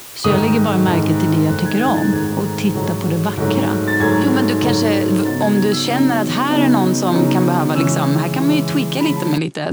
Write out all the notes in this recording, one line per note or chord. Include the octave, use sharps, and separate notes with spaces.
G#2 D#3 A3 D#4 D#6
G#2 D#3 A3 D#4
G#2 D#3 A3 D#4 F#6
G#6
G#6
A6
G#2 D#3 A3 D#4 G#6
G#2 F#3 A3
G#2 F#3 A3
A6
G#2 F#3 A3 G#6
G#2 F#3 A3
C#3 F#3 B3 D#4 A6
G#6
G#6
E6
C#3 F#3 B3 D#4
C#3 F#3 B3 D#4
C#3 F#3 B3 D#4
C#3 E3 G#3 C#4 E6
C#3 E3 G#3 C#4
C#3 E3 G#3 C#4 B5
A5